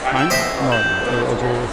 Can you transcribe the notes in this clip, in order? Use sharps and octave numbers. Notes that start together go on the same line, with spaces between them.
G5 E6
C5 D#5 E5
G6 E7 F#7